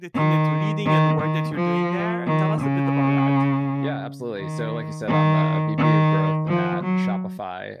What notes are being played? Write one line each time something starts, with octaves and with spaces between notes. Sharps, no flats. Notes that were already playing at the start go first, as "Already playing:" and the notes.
D#3
D#3
D#3
F3
D#3
C#3
D#3
D#3
D#3
F3
F#3